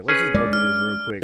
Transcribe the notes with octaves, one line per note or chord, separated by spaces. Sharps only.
C#4 G#4 B4
G#3 D5
F6